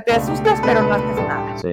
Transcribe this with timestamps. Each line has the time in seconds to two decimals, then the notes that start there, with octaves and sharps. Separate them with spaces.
0.09 C#2 B2 A3 D4
0.28 G4
0.45 A4
0.63 C#2 B2 A3 D4 B4
0.81 B4
0.99 B4
1.17 A1 A2 G3 D4 A4
1.35 G4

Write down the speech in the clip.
te asustas, pero no haces nada.